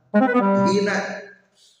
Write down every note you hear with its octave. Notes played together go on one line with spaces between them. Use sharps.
G#3
C4
B4
B3
G3